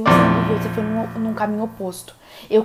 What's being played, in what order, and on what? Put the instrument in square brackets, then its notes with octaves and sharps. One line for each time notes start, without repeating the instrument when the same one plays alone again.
[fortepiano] A#1 E2 C4 D5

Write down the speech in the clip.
você não viveu, você foi num, num caminho oposto. Eu